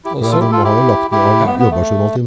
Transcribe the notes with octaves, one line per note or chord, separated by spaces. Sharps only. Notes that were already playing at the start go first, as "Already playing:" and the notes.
E4 G4
E4 G4
F4 A4
E4 G4
F4 A4
E4 G4
E4 G4
A3
B3
B3
A3